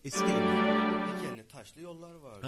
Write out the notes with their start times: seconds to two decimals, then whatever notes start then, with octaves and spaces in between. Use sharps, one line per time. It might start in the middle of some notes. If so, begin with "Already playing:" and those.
0.13 F#3 G3 A3 D4 D5